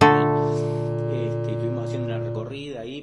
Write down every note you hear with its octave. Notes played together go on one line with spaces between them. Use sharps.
A#2 D3 A3 A4